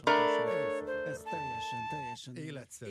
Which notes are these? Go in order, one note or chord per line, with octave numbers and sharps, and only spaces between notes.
A3 D4 A#4 B5
C#5
C5
A5